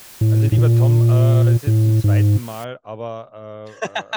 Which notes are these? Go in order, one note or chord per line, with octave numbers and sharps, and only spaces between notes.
A2
A2
A#2
A2
G#2